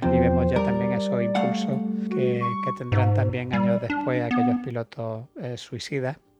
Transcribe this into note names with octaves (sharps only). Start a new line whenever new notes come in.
E2 C3 F3 C5 G5
G3 A#4 D5
A3 F5 F#5
F#4
C#6
G#2
G3
D4
B3